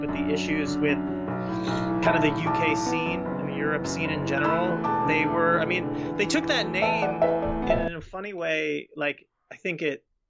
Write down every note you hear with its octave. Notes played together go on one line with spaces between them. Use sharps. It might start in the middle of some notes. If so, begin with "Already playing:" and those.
Already playing: D3 D4
F#2
F#3
D4
D3
F#2
F#3
B1
A2
B1
E3
B5
B1 E5 A5
A2
B1 A5 D6
E3
B3
F#2
F#1
E3
B3
F#2
F#1
E3
F#6
A3 B5 E6
E2
E1 A5 D6
D3
A3
E2
E1
D3
E2
E3
E2
A3
E2 E5 A5
E3 D5 F#5
E2 B4 E5
A3 D5
B3
E5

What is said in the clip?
but the issues with kind of the UK scene and the Europe scene in general, they were I mean, they took that name in a funny way, like I think it